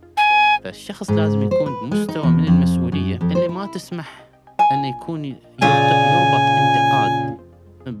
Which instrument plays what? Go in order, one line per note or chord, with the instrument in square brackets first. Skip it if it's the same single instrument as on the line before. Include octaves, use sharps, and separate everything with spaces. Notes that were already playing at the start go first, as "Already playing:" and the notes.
[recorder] G#5
[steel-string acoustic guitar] G#2
C5
B4
G#3
D#4
E2
F2
F#2
F2
C5
E4
[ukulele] G#5
[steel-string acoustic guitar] A#2 C#3 F4 [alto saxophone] G#5